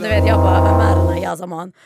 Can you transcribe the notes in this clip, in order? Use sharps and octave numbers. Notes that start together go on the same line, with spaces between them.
F2 D#3 E3 C4